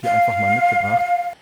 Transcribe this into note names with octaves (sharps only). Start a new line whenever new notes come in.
F5